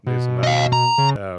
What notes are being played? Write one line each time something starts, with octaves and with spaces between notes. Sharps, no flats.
B2
D#5 F5
A#5
C#3